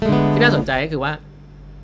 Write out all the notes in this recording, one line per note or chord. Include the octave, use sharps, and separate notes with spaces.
D3 G#3 A3 B3